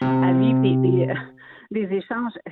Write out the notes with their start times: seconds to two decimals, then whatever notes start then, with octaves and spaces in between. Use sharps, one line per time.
0.01 C3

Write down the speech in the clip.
à vivre des, des, des échanges